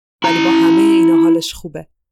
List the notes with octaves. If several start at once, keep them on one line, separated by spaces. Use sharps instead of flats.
E4 A#5